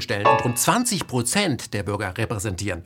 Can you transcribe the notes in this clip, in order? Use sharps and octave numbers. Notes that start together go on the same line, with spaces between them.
C#5 D5 G#5 A5 B5 C#6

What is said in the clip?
stellen und rund 20 Prozent der Bürger repräsentieren.